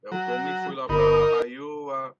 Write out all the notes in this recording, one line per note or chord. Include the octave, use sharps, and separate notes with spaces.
F#3
G1 D#4 A#4 B5